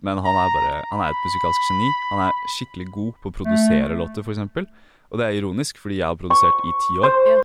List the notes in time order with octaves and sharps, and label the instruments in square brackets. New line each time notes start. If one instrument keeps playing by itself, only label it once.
[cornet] A#5
B5
[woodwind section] A3
[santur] C#6
C5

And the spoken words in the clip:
Men han er bare Han er et musikalsk geni. Han er skikkelig god på å produsere låter, eksempel. Og det er ironisk, fordi jeg har produsert i ti år, Ja.